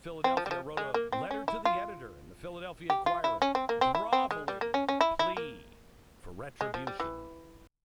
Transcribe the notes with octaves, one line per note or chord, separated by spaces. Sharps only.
C4
F3
G3
F3
G#3
A#3
C4
C#4
E4
F4
G4
F4
E4
C#4
C4
A#3
C4
E4
C4
G#3
G3
A#3
C#4
C#4
E4
E4
A#3
G#3
F3
G3
E3